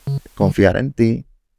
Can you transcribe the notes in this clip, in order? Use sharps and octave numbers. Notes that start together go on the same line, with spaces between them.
C#3
D3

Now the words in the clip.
confiar en ti